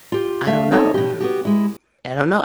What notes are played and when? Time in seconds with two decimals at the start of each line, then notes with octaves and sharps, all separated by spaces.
0.12 F4 G4
0.47 A3 E5 F5
0.71 C4 D#4 A4 C#5
0.94 B2 G4
1.20 B3 F#4 G4
1.45 G#3 E4